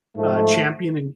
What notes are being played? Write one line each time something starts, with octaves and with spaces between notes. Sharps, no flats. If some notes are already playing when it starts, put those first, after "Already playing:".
G#2 F3 A3